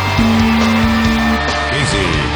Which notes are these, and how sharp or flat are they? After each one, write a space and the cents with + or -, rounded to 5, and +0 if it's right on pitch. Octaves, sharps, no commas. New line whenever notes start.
A3 +40